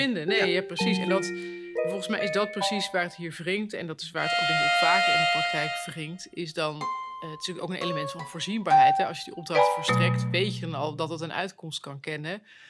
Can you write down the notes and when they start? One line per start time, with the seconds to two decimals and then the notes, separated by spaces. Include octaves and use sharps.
0.28 G4
0.77 F#3 A#4 A5 D#7 G7
1.08 F4 A#6 D7
1.75 A#4 B4 D#5
2.19 D#5 A6 C#7
2.61 D5 G5 B5
4.21 D#5 F5
6.81 C6
7.81 C#5
8.19 B5
8.70 G5
9.55 B4 D5 G5 G#5 A#5 B5
9.88 B2 F#3 A3